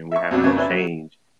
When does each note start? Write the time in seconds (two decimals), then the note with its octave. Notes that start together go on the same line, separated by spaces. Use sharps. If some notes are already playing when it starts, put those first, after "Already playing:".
0.12 E5 C#6
0.31 F2 B2 F#3 C4 D4
0.44 F2 C#3 A#3 B4 C#5 C#6
0.56 C#4 D4 E4 B4 D5
0.70 F#3